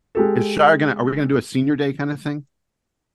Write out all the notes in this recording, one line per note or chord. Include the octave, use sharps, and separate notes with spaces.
G#3 G4 A4